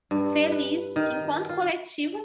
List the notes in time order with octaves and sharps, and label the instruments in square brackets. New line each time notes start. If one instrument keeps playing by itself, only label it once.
[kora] G2
B4
D#3
F4